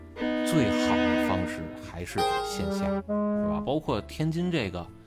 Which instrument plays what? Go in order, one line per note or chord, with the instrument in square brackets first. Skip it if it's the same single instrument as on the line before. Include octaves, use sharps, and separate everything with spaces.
[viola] B3 D#4
[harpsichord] G#4 A#4 [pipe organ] C5 [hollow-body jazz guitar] G5
[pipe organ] G3
[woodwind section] G#3